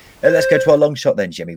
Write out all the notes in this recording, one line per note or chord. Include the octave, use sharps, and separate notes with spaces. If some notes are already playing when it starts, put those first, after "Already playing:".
C5